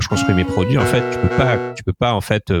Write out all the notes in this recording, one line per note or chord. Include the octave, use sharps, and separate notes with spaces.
C#4 F5
B4
B2 A#4 E5
B2